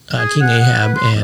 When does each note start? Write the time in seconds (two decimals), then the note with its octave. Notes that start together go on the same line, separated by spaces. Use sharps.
0.18 G#4
0.41 F#5
0.59 F#5
0.82 B4
0.96 C6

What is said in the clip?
uh, King Ahab and